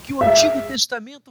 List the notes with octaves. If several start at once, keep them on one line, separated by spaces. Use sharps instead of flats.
E5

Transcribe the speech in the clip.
que o Antigo Testamento